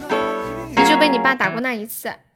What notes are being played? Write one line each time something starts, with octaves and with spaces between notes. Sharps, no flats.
G3 B3 E4 A4 C#5
F#3 A#3 C#4 F4 G#4
E3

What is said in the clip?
你就被你爸打过那一次，